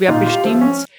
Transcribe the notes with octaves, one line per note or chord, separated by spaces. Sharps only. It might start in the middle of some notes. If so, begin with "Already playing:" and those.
A#2 D#4 F4
F4 G4
F3 A3
C#4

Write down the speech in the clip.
Wer bestimmt's?